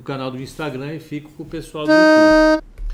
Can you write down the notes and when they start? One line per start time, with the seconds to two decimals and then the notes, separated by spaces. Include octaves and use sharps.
1.88 D#4